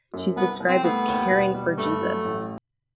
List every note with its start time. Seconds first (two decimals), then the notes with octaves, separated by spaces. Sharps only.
0.14 F#2
0.36 C2 B3
0.60 C2
0.68 C4
0.84 A3 B3
1.08 D#2
1.31 B2
1.55 G3
1.77 G2 A3
2.01 F#3
2.25 A1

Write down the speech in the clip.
She's described as caring for Jesus.